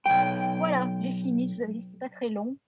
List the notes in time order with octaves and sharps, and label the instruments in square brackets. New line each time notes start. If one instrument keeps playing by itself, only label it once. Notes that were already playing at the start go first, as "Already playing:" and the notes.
[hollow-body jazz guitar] B1 G5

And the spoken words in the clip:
en- Voilà, j'ai fini. Je vous avais dit que c'était pas très long.